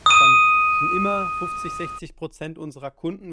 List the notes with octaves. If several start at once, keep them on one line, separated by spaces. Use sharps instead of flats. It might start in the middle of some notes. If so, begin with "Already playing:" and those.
D#6 D#7